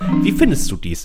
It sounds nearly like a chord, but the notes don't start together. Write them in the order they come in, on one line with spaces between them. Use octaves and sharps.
F#3 E3 C4 D4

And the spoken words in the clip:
Wie findest du dies?